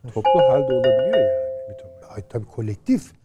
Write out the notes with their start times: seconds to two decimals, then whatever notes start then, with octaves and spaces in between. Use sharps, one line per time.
0.25 C5 G#5
0.39 C5
0.55 C5
0.70 C5
0.84 C5 E5
0.99 C5
1.13 C5 E5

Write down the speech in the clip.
Toplu halde olabiliyor yani mitomani. Ay tabii kolektif.